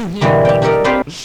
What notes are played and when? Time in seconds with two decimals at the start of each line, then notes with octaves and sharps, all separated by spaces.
0.21 G#2 B2 D3 E3 G3 A#3
0.45 G4 G5
0.62 D4 G4 A4 A#4 D5 D#5
0.84 C4 F4 G4 B4 C5 D5